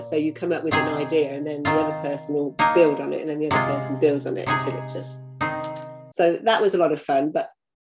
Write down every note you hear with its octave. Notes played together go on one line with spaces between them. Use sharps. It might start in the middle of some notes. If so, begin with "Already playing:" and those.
Already playing: A#2
C3 D#3 C4 G#4 C5
D#3 C4 F4
A#3 D#4 A#4
C3 G#3 F4
C3 G#3 D#4 G#4
D#3 C4 D#4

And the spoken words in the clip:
So you come up with an idea and then the other person will build on it and then the other person builds on it until it just. So that was a lot of fun, but